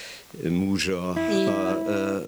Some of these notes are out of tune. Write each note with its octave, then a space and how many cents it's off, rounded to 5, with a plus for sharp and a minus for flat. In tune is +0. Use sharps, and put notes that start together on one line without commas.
E4 -15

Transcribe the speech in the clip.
múzsa, a,